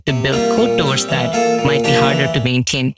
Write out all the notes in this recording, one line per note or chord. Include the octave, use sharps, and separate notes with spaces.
C3
G3 A#3 F4
A#2
G3 C4
E3
A#3 F4 A4
A#2
F3 A#3 D4 G4
E3